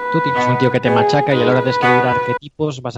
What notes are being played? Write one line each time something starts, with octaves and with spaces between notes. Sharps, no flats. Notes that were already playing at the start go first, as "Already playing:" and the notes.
Already playing: B4
B2 B3
B2 B3 G#4
G#2 G#3 B4
B2 B3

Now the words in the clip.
Tú tienes un tío que te machaca y a la hora de escribir arquetipos vas